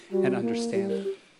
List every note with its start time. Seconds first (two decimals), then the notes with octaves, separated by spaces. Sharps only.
0.12 G3 F#4
0.43 A#3
0.74 G3 G4
0.89 A#4
1.04 G4